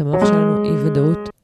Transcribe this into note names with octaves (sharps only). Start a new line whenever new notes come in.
F#3
G#3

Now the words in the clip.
המוח שלנו, אי-ודאות